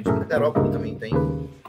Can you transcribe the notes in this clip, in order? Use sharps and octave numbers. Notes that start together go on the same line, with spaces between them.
F#2 A2 A3 G#4 A#4 E5
A#2 B3
C#2 G2 C#3 A#3 E4 D#5
D#2 C#3 B4